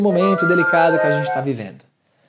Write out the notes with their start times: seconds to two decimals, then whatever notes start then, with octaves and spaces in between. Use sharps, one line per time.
0.08 B4 D#5 E5
0.20 D6
0.38 F6
0.59 C5 A5 G6
0.94 D#5
1.27 F#5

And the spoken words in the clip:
momento delicado que a gente está vivendo.